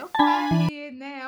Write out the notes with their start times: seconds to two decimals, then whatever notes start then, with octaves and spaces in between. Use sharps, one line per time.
0.15 A5
0.19 D4 G#5 B5
0.51 E3